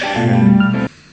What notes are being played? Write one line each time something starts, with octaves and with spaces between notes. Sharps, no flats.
D4 G4 D5
B2 A3 F4
G3
F6
A2 A3 C4